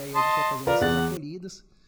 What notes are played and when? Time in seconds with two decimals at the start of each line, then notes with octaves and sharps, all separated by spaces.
0.15 D#5 A5 C6
0.67 F4 A#4 B4 D5
0.81 E2 F#5 A6